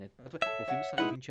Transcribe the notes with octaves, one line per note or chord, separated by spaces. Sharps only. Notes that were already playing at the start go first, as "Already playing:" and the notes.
A4 C#5 E5
C#5 F#5
G#3 D#4 E4 B4 F#5